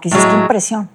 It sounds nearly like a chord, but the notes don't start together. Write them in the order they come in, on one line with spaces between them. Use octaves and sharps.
A2 F#3 G#3